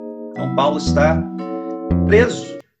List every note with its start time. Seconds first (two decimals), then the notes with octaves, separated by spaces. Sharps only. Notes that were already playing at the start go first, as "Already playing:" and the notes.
Already playing: A#3 D#4 G#4 C5 D#5
0.36 F#3 B3 E4
0.87 E2
1.38 C4 E4 A4 C#5 F#5
1.91 F2
2.41 D4 F4 A#4 C#5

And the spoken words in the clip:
Então, Paulo está preso,